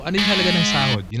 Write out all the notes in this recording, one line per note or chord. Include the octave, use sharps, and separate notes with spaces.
G#2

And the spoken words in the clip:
ano yung halaga ng sahod? Yung